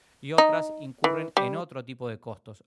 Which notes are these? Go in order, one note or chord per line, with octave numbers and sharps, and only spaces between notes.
D#4
E3
G3